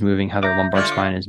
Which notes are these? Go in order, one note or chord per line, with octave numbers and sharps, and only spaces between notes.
E5 A#5 D6 G6
D3 G3 G#3 F4 C#5 D5
F5 D6